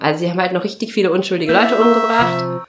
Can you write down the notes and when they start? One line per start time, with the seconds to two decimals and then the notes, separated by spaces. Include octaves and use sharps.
1.49 A#3 B3 E4 E5 G6
1.82 A#5 C#6 E6
2.19 C3 F3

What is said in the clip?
Also sie haben halt noch richtig viele unschuldige Leute umgebracht